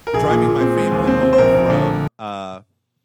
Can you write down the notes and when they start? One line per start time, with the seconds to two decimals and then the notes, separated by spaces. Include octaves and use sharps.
0.07 A#4
0.13 A#1 G#4
0.29 A#2
0.45 A#2
0.60 C4
0.76 G#3
0.92 D#2
1.07 C4
1.23 C4
1.33 C5
1.38 A#1 A#4
1.54 A#1
1.70 D3